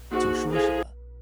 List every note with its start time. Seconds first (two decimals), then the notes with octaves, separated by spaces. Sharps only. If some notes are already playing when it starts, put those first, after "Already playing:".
0.12 A#3 D#4 F#4 G#4 C5
0.52 E4 G#4 A4 C5 F5